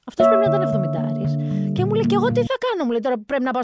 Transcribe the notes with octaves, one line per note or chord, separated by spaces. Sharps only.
A#3 C#5 E5
D3
D3
A#3
D3
G3
A#2
A#3
A#2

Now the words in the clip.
Αυτός πρέπει να ήταν 70 και μου λέει: Και εγώ τι θα κάνω, μου λέει τώρα που πρέπει να πάω